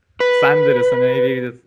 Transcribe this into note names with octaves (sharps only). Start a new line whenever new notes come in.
B4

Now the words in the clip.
Sanderis, o ne įvykdyt.